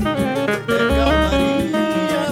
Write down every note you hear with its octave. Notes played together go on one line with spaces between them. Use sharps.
D#4
C#4
C4
C#4
G#3
A#3
A#3
C#4
C#4
D#4
C#4
D#4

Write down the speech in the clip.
É calmaria